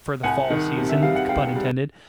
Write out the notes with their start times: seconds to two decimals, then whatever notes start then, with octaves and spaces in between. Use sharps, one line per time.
0.23 C2 F#5 G#5
0.50 D#3
0.76 C3
0.89 E5
1.02 G3 F5
1.16 F#5
1.29 G3 F5 G5
1.55 G3